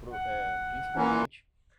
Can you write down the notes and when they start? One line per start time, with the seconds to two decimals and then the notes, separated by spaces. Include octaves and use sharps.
0.11 F#5
0.96 A#2 E3 C#4